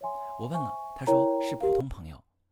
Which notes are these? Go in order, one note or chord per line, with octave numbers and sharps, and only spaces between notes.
C#5 E5 G#5 C6
C5 E5 G#5 C#6
E4 A#4 C#5 G5 A#5
G4 A#4 F5